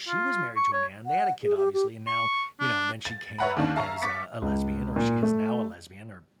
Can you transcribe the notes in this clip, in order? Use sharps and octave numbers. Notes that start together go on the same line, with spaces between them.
F4
C#6
C#5
F#5
G#4
G4
G4
C#6
D4
A6
B4 C#5 E5 F#5 A#5 B5
D#2 D#3 C#4 D4
E5 F5 A5 A#5 C#6
C#6 D6 A6 B6 C#7
C#2
A#2
A3